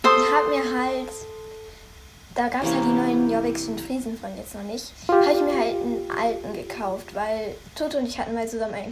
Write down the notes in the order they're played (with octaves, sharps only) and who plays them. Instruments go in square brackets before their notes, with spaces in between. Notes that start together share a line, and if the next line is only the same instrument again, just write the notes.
[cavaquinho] A4 C5 C6 D#6
[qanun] C3 E3 A#3 C#4
[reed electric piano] F4 G4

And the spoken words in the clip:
habe mir halt da gab es halt die neuen Jorvikschen Friesen von jetzt noch nicht. Habe ich mir halt einen alten gekauft, weil Toto und ich hatten mal zusammen einen